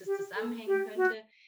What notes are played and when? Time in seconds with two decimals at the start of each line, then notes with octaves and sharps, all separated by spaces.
0.06 G4
0.36 A4
0.67 G4
0.97 F#4